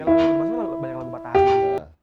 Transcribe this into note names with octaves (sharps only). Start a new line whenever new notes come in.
E4
G4